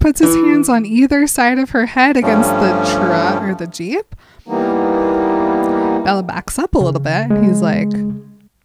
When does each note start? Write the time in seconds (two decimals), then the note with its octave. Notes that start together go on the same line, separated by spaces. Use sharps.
0.23 E3
2.22 G2 F3 G3 A3 C#4
4.48 E3 G3 A#3 B3 D#4
6.81 C#3
7.30 G#3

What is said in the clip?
puts his hands on either side of her head against the truck or the Jeep. Bella backs up a little bit and he's like,